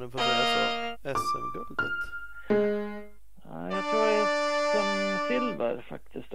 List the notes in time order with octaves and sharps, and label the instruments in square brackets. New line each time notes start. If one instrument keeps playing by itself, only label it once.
[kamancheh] A#3 F6 [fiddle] D#5
[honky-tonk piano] D6
F6
G#3
[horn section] D4 D5